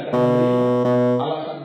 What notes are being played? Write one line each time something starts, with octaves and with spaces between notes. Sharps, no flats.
B2
B2